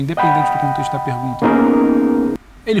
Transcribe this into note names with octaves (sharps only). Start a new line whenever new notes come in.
D#5 F#5 G5 B5
A#3 B3 C#4 D#4 G#4 A#4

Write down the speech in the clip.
independente do contexto da pergunta, ele